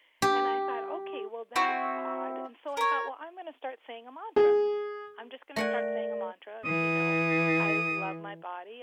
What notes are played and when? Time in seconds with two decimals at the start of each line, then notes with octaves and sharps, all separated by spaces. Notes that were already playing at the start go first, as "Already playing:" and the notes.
0.22 G4
1.56 C4 E4 F#4
2.77 A#4 C#5
4.36 G#4
5.56 A3 A#4 D5 F#5 G#5
6.65 E3 D#6